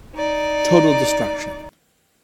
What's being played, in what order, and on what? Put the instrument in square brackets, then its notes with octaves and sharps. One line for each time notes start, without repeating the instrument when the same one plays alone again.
[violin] D#4 D5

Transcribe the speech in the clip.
Total destruction.